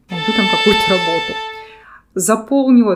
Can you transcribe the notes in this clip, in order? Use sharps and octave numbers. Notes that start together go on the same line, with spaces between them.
A4 A5